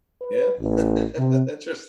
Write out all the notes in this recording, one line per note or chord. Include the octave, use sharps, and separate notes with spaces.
B4
A1
C3